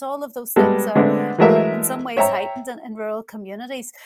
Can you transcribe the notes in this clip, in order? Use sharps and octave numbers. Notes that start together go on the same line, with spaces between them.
G3 G#3 B3 A4
D3 G#3 A3 B3 C4 D4
E3 F#3 G#3 A3 A#4 E5
C#5 E5 G5 A#5